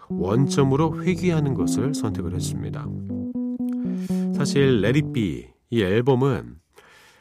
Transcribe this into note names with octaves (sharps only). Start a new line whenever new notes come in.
F#3
F#3
G1
E3
G1
E3
C4
C4
F#2
D3
D3
G2
B3
B3
B3
F#3
F#3
A3
G1
D3